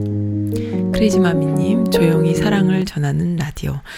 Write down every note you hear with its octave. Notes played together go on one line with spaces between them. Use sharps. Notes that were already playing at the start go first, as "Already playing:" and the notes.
Already playing: G#2 G#3
G#2
D#4
A#3
F#3
C#5
F#4
C#4
F#3
F#3
A#4
F#3
D#3
D#3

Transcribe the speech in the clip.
크레이지마미님, 조용히 사랑을 전하는 라디오.